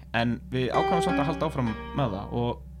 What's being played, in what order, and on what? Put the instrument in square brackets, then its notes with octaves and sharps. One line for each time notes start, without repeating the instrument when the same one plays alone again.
[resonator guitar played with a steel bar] G4
C#4
A#3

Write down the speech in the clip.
en við ákvæmum samt að halda áfram með það og